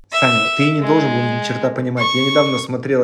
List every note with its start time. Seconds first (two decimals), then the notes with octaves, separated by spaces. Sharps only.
0.13 E5
0.82 G#3
1.98 C#6